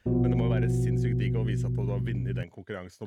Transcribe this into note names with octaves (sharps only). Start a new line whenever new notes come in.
A#1 B2 F3